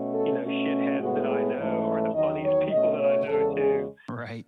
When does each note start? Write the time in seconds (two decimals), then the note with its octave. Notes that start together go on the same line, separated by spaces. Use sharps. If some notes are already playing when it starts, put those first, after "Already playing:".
Already playing: B2 A3 C#4
0.14 A4
0.42 B2 A3 C#4
0.99 A2 G#3 B3 F#4
1.27 G#4
1.57 G#2 E3 A3 C#4
2.13 E2 D#3 F#3 D#5
2.42 C#5
2.70 B2 A3 C#4 D#5
3.00 C#5
3.27 E2 C#3 G#3 A4
3.56 G#4